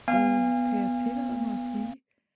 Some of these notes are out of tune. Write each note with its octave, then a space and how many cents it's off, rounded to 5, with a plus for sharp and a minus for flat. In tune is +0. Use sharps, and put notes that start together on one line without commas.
B3 +0 F5 -15 G#5 -40